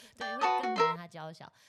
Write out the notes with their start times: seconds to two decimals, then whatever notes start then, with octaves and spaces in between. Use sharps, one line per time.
0.21 D5 G5
0.41 F#4 B4 A5 D#6
0.63 F#4
0.76 A#4 E5 C6